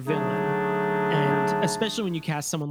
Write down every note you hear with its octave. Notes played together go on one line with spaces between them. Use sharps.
D3 F#3 A3 D4 D#4 G#4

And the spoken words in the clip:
villain. And especially when you cast someone